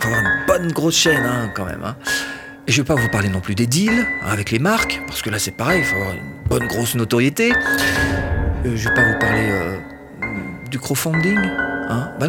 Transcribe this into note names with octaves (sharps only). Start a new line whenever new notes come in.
A#6
A6
G#6
A6
A#6
G#6
A#6
B6
C7
B6
A#6
A6
G#6
A6
G#6
G#6
A6
A#6
B6
C7
B6
G6
F#6